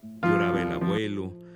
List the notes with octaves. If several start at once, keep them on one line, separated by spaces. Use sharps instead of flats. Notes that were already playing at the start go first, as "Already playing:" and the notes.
F3 F4
C2
F3